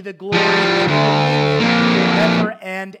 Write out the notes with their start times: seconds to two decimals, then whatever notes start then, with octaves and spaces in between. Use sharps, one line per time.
0.32 F3 G3
0.88 D2
1.60 F2 A#3